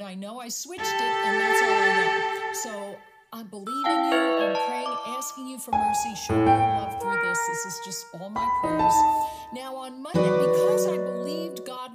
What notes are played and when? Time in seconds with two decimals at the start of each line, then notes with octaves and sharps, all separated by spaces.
0.78 G4 A4
3.67 E6
3.84 E4 F5 G5 A5
4.12 E4 B4 E5 C#6 F6 G#6
4.37 D5 D#5
4.55 A5
4.86 D6
5.73 G#5
6.29 A2
6.46 G5
7.01 A#4
8.36 B5
8.64 D#4
8.79 A5
10.14 F#3 F#4 B4 D5 D#5